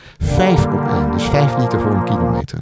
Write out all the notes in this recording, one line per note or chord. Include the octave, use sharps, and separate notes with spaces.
D3 G3 A#3
A#2 F3 A#3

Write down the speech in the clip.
5 op 1. Dus 5 liter voor een kilometer.